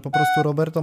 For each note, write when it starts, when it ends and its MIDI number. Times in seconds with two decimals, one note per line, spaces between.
0.14 0.41 78